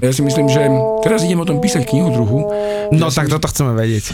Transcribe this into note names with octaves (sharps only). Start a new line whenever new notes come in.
A3
B3
A3
G#3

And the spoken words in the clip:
Ja si myslím, že teraz idem o tom písať knihu druhú. No ja tak si, toto chceme vedieť.